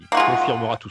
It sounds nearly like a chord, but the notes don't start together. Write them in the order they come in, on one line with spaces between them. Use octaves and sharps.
A#3 F#4 F4 G#3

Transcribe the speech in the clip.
confirmera tout